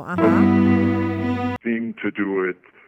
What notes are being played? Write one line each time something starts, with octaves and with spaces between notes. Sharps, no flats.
G2 B3 E4
B3